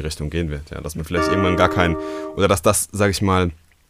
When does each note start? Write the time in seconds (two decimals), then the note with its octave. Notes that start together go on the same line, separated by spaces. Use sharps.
1.17 D#4 G4 D#5 D6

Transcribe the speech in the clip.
Richtung gehen wird. Ja, dass man vielleicht irgendwann gar kein, oder dass das, sage ich mal,